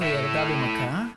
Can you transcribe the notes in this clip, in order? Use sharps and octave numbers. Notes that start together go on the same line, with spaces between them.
A2 E5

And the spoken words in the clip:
וירדה במכה,